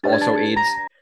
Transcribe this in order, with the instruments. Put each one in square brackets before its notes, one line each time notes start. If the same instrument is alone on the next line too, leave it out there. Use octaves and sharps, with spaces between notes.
[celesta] D4 G4 B4 D5 A6
G#6
A5 A6
A#5 A#6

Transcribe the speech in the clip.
Also aids